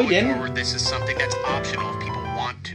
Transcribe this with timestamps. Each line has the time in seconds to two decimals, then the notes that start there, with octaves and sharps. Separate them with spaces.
0.24 B2 G3 B3 E5
0.86 C5
1.02 C5
1.17 B4
1.32 C5
1.47 A2 E3 G3 D5
1.78 C6
2.09 B5
2.25 G5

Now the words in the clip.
going didn't. forward, this is something that's optional if people want to.